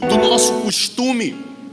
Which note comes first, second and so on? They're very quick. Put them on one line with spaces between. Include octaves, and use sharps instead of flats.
B3 F#4 A3